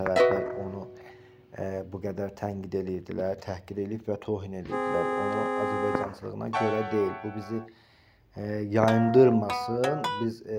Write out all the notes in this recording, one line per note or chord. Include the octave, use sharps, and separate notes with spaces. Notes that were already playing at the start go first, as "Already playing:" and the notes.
F#4 B4 D#5 E5
C4 G#4
C#5 E5 F#5 G5 A5 C#6
A#3
B3
F#3
B4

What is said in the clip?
tərəflər onu bu qədər tənqid edirdilər, təhqir edib və tohin edirdilər. Onu Azərbaycançılığına görə deyil. Bu bizi yayındırmasın. Biz